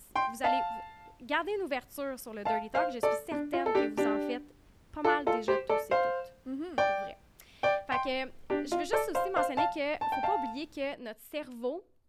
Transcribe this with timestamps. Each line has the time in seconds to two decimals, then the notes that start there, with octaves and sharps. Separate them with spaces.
0.16 G5 C6
0.44 F5 A5
2.45 F5 A5
2.75 C5 F5
3.03 A4 D5
3.32 D4
3.53 F4
3.66 A4
3.75 D4 G4
3.97 D4 G4
5.04 F4 A4
5.27 F4 A4
5.48 G4 C5
5.69 A4 D5
5.91 C5 F5
6.78 D5 G5
7.63 D5 G5
7.92 G5 C6
8.50 D4 G4
8.72 F4
8.93 A4 D5
9.15 C5 F5
9.36 C5 F5
9.57 F5 A5
10.01 A5
10.12 G5
10.23 F5 A5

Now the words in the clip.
vous allez garder une ouverture sur le dirty talk. Je suis certaine que vous en faites pas mal déjà tous et toutes, mm-hmm. pour vrai. Fait que je veux juste aussi mentionner que faut pas oublier que notre cerveau,